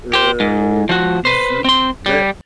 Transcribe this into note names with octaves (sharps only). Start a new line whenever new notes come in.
G4 C5
G#2
F3 F#4
B4 C5
C4 C6
G3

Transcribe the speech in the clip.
e, yüzü ve